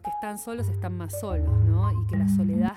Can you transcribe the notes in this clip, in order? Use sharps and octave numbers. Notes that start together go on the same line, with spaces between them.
G#5
G2
D5
D#2
G#2
C6
G3
A3